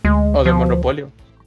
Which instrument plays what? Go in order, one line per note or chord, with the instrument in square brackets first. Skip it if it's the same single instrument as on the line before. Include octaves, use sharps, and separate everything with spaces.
[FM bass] D2 [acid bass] G#3
[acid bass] F3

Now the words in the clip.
O de Monopolio.